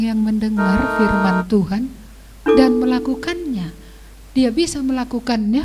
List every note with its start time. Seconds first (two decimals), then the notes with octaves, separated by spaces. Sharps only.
0.58 A3 D#4 A#4
2.46 D4 E4 A4 D6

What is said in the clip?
yang mendengar firman Tuhan dan melakukannya. Dia bisa melakukannya